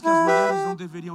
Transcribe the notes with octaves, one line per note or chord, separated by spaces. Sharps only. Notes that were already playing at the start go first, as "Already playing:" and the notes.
E4
G4 B4 E5
G4